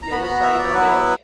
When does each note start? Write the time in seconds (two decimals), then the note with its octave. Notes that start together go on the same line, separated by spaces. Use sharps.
0.02 A#5
0.11 B3 B5
0.16 F#4
0.23 B5
0.28 A#5
0.42 E5
0.59 D5
0.68 C#5
0.73 F#3 B3 E4 B4